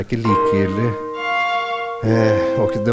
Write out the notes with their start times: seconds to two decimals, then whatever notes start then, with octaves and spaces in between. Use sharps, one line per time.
0.25 D#4 A#4 C6
1.16 F5 C#6
2.05 C4 E4 C5